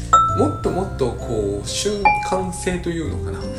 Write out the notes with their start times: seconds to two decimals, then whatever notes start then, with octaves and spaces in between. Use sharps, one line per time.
0.13 E6
2.05 G#5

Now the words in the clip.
もっともっとこう瞬間性というのかな。